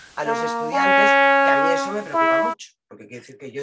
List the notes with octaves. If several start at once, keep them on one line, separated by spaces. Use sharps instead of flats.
A#3
C#4
E4